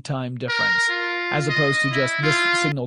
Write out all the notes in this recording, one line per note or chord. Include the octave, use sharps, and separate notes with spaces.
A#4
F4
D#5
E4
F4